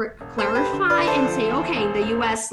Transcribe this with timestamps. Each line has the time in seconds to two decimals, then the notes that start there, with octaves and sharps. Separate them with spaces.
0.21 E1
0.38 A4 C5
0.47 E1
0.55 G4 B4
0.73 D3
0.90 B4 D5
0.98 D2
1.07 A4 C5
1.25 F3
1.51 E2
1.76 E1
2.02 E1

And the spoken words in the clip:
clarify and say. Okay, in the U.S.